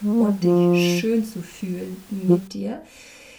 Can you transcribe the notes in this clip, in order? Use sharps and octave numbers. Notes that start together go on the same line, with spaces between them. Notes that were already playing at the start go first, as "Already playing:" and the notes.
G#3
A#3
G#3
F3
F3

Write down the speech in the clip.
und dich schön zu fühlen mit dir,